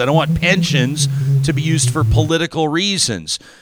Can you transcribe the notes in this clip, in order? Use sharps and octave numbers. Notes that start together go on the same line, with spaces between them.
D#3
E3
F3
E3
D3
C#3
C3
C#3
C3
B2
A2
A#2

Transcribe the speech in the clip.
I don't want pensions to be used for political reasons.